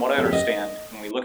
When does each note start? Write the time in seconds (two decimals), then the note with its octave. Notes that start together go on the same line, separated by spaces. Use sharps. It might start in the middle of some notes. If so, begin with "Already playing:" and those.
0.18 A4
0.25 G4
0.33 D#5